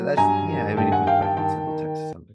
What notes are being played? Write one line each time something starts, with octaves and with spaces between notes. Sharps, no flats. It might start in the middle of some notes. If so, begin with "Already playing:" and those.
Already playing: F#3
G2 G#5 A#5
D#3
G2 G5 A5
F#5 G#5
D#3 F5 G5
G5 A5
D#3 G5 A5
D#3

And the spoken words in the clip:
that's yeah. I mean, if you could send the text to Santa,